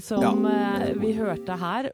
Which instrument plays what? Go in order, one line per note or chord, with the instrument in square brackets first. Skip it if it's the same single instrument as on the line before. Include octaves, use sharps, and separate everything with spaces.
[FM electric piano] A#3 C4 G4